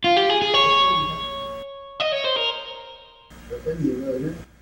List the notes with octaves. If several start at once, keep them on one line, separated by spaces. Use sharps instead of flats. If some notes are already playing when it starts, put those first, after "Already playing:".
F4
G4
G#4
G#4
C#5
D#5
C#5
C5
A#4